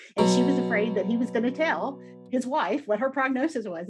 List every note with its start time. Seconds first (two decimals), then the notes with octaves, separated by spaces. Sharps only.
0.18 B2 F#3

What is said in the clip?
And she was afraid that he was going to tell his wife what her prognosis was.